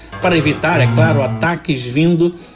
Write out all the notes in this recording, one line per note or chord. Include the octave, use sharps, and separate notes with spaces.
G2
G#2
G#2
F#2
B2
A#2
A2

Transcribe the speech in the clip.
para evitar, é claro, ataques vindo